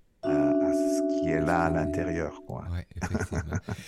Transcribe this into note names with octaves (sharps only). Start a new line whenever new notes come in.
C#4 D4 F#4 E5